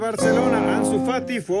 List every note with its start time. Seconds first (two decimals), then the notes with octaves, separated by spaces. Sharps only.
0.19 G#2 F3 C4 C#5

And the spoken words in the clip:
Barcelona, Ansu Fati, fue